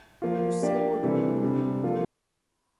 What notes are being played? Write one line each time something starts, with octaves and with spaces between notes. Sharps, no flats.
F3 A#3 F4
A#3 D4 G4 D5
C3 E3 G3 D4 A4
C3 G3 D4
F3 A#3 F4 A4